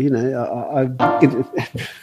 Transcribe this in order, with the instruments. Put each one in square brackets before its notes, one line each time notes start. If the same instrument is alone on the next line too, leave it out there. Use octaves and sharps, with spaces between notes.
[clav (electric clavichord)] B3 D4 D#4 F4 D5 F5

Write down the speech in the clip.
You know, I, I, it,